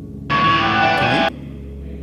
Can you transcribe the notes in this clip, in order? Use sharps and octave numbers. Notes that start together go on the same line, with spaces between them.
A2 D3 C#5
A2 E3
G4 F#5
E3 D4
G3 G#5